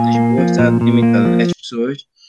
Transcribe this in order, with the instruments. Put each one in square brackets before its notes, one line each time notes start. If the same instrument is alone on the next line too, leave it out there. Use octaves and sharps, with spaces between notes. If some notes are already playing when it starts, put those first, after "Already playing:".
Already playing: [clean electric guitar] A#2 F5 G#5
A#3
F3
A#2
A#2
A#3
F3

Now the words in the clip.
de Lisboa, está limitado a 10 pessoas.